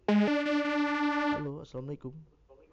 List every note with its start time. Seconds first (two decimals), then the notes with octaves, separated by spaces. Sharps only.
0.08 G#3
0.27 D4
0.45 D4
0.64 D4